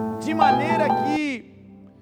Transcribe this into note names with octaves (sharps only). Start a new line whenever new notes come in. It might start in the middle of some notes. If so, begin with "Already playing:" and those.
Already playing: A2 A3
A2
A2
G5
B2 G#5
G#3 A5
G#3 G5